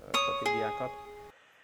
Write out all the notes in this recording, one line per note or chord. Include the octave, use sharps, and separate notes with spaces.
C#5 D#6
G#4